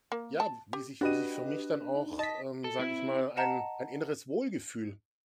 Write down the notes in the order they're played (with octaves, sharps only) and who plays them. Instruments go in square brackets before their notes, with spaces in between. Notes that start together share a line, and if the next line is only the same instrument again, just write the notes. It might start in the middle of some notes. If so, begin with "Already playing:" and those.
[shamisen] A#3
A5
G4
[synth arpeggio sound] D4 [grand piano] F#4 D#7 [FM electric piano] G4 B4 D#5
[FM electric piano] D#4
[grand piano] D#5 [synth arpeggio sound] A5 B6
[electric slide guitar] A4
[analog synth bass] C4 [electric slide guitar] E4
[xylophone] D#5 F#5 A5 A#5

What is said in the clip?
ja, wie sich, wie sich für mich dann auch, ähm, sage ich mal, ein, ein inneres Wohlgefühl